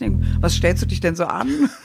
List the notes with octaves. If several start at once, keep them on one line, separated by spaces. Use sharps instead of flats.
E1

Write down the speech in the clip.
Denken, was stellst du dich denn so an?